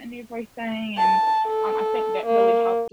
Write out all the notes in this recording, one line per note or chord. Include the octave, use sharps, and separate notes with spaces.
A5
A4
A#3